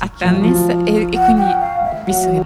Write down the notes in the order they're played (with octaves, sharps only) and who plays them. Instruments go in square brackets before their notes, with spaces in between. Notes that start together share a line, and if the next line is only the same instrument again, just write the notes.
[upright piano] F3
F#3
F3
[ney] F#5
G5
F5
E5
[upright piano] F#3 [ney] F#5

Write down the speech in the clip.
a tennis e, e quindi visto che